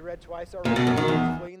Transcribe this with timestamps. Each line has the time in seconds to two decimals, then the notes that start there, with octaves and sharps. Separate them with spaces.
0.65 A#2
0.76 B2
0.87 F#2
0.97 D#3
1.08 E2